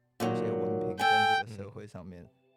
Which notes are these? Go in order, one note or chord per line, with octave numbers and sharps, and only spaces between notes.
A#2 D#3 F#3
A4 G5 G#5